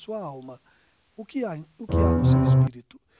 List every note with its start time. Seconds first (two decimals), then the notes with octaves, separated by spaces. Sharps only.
1.90 E2
2.23 C3